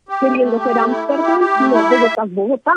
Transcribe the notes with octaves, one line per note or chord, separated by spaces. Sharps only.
G4
A3
A3
G4
A3
E4
E4
G4
G4
A3
E4
E5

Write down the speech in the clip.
queriendo ser Ámsterdam, sino Bogotá es Bogotá.